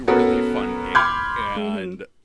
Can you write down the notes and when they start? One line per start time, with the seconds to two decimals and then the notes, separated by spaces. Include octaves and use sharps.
0.08 B3 C#4 F#4 A4 A#4
0.95 B5 C6 D6 F6 G6 G#6